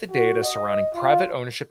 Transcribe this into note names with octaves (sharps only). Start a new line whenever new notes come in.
F#4
D#5
F4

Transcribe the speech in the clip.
the data surrounding private ownership